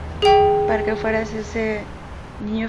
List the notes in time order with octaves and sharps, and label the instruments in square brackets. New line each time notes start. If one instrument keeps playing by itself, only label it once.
[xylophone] G#4 G5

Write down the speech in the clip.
para que fueras ese niño